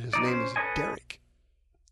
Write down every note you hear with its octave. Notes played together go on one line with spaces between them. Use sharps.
F3 D#4 D5
C#4 C5
A4 B4 C#5 D#5 G#5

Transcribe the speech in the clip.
His name is Derek.